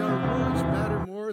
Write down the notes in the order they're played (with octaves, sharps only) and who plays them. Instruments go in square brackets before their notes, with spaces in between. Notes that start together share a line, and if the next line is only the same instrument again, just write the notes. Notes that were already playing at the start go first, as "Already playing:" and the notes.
Already playing: [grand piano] F3 [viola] C4
[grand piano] C3
D2
E1
E3
C3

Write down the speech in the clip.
our words matter more